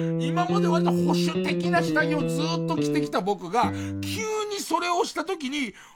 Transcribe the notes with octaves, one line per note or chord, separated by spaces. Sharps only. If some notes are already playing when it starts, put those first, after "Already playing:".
Already playing: E3
F3
F#3
F3
F3
E3
D#3
E3
E3
D3
G2